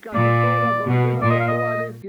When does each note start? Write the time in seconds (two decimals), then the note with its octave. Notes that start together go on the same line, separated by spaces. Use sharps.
0.14 A#2 D5
0.86 B2
1.21 A#2 D5
1.30 D#5
1.40 F5
1.48 D#5
1.58 D#5